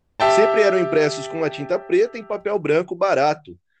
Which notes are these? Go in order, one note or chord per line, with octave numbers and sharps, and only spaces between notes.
G4 E5 G5 A5